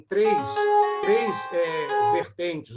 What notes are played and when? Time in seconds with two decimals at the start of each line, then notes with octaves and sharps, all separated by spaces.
0.25 G#4
0.38 C#4
0.56 G#4
0.82 F#4
1.03 G4
1.27 C5
1.67 B4
1.89 G#4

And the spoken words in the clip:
três, três é, vertentes.